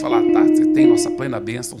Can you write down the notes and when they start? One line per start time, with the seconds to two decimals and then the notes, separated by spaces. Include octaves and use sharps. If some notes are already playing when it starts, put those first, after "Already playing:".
Already playing: D#4
0.11 F4
0.29 D#4
0.79 D#4
0.84 F4